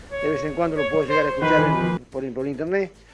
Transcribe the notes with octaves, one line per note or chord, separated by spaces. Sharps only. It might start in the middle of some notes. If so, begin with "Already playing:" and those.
C#5
C#5
C5
D#3 B4
E3
F3